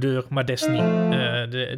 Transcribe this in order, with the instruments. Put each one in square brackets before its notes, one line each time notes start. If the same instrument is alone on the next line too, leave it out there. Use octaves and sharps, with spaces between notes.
[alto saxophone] D#4 [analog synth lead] F5
[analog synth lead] F3 [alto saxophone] A3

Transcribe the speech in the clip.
deur, maar Destiny. Eh, de,